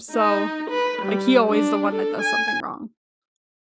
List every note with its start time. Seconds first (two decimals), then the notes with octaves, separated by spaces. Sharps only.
0.12 D#4
0.71 B4
1.02 G3
1.49 D4
1.92 A4
2.22 G#5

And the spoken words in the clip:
So like he always the one that does something wrong.